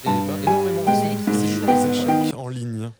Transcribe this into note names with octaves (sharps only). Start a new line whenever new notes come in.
G2 A5
G3 G#5
G#3 G5
G#2
B3 G5
D#3 G5